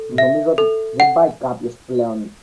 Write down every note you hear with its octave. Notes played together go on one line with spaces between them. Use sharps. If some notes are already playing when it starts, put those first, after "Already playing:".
Already playing: A4
E5
A4
F#5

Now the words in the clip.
Νομίζω ότι δεν πάει κάποιος πλέον.